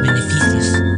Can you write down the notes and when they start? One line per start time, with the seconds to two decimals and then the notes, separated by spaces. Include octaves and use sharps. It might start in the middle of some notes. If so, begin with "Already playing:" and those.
Already playing: D#3 G3 B3 F6 G#6
0.08 A6
0.41 A#2 F3 A3 C4 G#6
0.74 A6